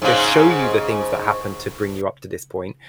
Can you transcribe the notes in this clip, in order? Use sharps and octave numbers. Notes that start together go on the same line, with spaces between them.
G#2 C#3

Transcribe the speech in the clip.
Just show you the things that happened to bring you up to this point.